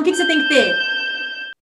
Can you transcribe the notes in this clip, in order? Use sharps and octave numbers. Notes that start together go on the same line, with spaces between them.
G6 E7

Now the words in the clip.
o que, que você tem que ter?